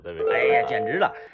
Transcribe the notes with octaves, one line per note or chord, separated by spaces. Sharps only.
A4
B4
E5
A4
F5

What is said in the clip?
特别知足。哎呀，啊简直了！